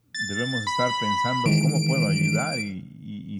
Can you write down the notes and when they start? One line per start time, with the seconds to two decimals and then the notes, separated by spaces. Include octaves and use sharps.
0.14 A6
0.67 B5
1.46 D#3 E3 G#3 D7